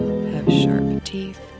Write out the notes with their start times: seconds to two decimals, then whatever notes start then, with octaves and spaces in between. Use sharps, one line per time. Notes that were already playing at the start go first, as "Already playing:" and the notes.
Already playing: E2 B2 G#3 B3
0.46 C#3 F3 G#3